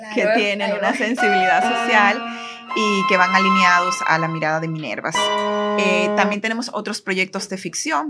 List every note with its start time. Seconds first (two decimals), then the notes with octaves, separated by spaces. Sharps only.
1.17 F#5
1.61 A#3
2.69 C6 E6
5.15 G#3 B5 D6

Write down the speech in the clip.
que tienen una sensibilidad social y que van alineados a la mirada de Minervas. Eh, también tenemos otros proyectos de ficción.